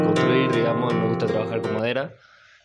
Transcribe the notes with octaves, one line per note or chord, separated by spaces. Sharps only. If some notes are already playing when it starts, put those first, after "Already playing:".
Already playing: F2 D#3
C3
C3
F2
A#3
C3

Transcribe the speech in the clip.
construir, digamos, me gusta trabajar con madera.